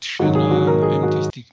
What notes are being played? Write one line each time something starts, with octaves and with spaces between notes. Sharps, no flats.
G#2 D#3 F#3 F#4
G#4
F#4
A#4
G#4
F#4